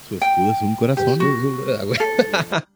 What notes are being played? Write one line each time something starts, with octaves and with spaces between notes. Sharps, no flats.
G5
G4
F#4
A4